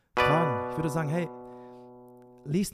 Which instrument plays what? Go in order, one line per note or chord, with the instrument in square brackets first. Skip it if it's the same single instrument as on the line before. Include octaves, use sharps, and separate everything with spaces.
[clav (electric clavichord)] B2 B4 D5